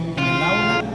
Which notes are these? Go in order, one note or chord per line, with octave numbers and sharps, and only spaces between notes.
F4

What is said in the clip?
en el aula